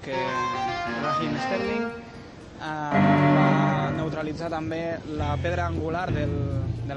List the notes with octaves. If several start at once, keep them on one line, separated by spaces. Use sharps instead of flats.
F#3
C5
G4
F4
A#2
D#5
A#2
C4
A#3
B1 G2 D3 F#3
F2 C3
A#1 F2 B2 E3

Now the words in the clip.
que Raheem Sterling, eh, va neutralitzar també la pedra angular del, de